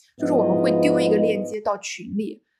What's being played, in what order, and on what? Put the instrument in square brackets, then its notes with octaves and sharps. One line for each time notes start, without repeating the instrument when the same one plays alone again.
[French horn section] G#2 F3 B3 E4 D#5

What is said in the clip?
就是我们会丢一个链接到群里，